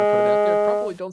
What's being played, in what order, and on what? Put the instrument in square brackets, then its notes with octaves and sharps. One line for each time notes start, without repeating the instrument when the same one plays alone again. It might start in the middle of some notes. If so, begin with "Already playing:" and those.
Already playing: [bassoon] G#3